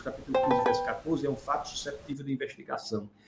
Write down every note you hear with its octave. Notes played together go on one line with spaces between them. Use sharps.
C5 G5
A5
B4 G5
A5
B4 G5